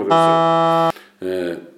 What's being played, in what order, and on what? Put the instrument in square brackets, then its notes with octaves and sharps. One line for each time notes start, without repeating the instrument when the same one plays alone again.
[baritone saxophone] E3